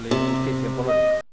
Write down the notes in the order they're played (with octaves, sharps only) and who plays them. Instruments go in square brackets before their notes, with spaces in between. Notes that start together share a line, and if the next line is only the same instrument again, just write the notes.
[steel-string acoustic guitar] C3
[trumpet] D#5